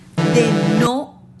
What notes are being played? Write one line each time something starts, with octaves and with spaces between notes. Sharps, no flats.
D3 E3